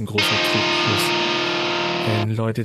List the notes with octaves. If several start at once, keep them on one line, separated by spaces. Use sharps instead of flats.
F3 D#4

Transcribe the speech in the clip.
ein großer Trugschluss. Wenn Leute